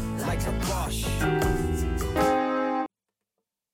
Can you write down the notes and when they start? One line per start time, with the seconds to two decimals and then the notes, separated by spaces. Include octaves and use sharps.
1.21 D#3 F#4 G4
2.16 C4 D#4 G#4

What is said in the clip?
like a Bosch.